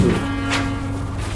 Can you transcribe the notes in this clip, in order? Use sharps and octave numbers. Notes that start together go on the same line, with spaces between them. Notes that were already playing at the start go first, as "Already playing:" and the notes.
Already playing: A#3
C#4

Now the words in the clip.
出て